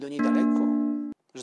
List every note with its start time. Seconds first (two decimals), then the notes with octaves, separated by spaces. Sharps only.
0.19 A#3 D4